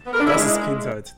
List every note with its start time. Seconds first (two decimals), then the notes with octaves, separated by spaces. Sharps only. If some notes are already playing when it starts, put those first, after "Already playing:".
0.07 B3
0.13 A#4
0.20 D4
0.26 E4
0.33 G#3